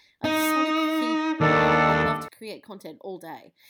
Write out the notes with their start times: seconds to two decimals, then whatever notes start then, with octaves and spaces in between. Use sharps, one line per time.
0.24 D#4
1.41 D#2 D#3 D4 A4